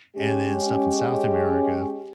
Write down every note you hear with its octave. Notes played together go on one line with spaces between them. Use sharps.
G#3 C#4 G4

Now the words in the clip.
and then stuff in South America.